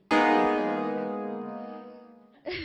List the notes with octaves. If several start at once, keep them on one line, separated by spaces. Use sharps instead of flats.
G#3 A#3 B3 D#4 G#4